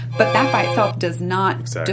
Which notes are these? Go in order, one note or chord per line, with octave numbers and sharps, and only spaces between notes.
F4 C5 G#5 D6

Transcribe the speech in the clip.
but that by itself does not Exactly.